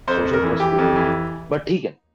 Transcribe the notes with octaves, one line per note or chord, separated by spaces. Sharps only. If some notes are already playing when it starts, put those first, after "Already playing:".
F2 C5
F2
A#4
E3
E3 G4
F2
E3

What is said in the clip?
सोशल थ्रस्ट के लिए। बट ठीक है